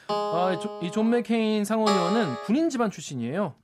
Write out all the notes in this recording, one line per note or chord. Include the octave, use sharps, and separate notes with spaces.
G#3
G#4 C#5 D5 E5 A#5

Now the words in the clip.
아, 이존 맥케인 상원 의원은 군인 집안 출신이에요.